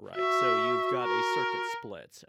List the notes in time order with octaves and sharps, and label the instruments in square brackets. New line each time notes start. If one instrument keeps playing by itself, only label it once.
[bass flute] F#4 [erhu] E5
[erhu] A#4